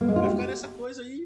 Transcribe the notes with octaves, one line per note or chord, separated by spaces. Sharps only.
A#3
G#3
F4
G4